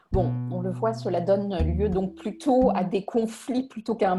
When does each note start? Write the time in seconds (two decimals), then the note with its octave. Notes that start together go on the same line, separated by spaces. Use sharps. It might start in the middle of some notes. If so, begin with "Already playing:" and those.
0.14 B2
1.59 D#2
1.92 E4
2.61 G3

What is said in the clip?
Bon, on le voit, cela donne lieu donc plutôt à des conflits plutôt qu'à un